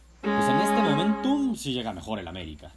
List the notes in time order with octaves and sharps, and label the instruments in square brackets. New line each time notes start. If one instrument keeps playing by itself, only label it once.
[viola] G#3 C#4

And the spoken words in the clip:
pues en este momentum sí llega mejor el América.